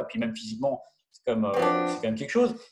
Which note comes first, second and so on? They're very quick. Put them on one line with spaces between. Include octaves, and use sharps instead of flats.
C4 B3 F3 D4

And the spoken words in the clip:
Et puis même physiquement, c'est quand, même quelque chose.